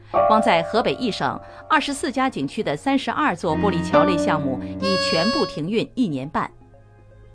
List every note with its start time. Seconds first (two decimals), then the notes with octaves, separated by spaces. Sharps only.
0.14 D5 E5 F5 G5 C#6 D6
3.48 F2 D#4
3.93 F#2 D4 D5
4.83 C#5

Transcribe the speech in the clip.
光在河北一省，二十四家景区的三十二座玻璃桥类项目已全部停运一年半。